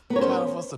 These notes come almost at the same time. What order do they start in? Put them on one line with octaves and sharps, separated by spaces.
B3 A#4 C#5 C#4 C5